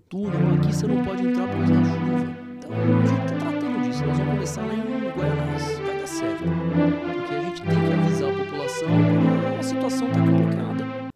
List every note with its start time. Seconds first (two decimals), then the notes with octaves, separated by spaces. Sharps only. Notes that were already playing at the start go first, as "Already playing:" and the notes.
0.22 F2 D3 F3
0.84 B3
1.45 G2 E3
2.68 A2 E3 B3
2.99 C4
3.30 D4
3.60 B3
3.91 E2 D3 B3
4.53 A3
4.84 C4
5.14 E2 D3 D4
5.45 A4
5.77 G4
6.07 E4
6.37 F2 E3
6.68 D4
7.00 F4
7.61 G2 E3 G4
8.22 G4
8.53 B4
8.84 A2 E3 D4
9.15 C4
10.07 A2 E3
10.69 C4